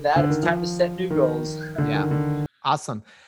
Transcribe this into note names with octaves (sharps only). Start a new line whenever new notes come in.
D3
D#3
F3
D#3
D3
D#3
D3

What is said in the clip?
that, it's time to set new goals. yeah, awesome.